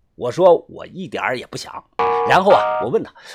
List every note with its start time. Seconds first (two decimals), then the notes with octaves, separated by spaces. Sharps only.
1.99 A#4 F#5 G#5 B5 C#6 D6
2.50 D#5 F#5 A#5 D6 D#6 F6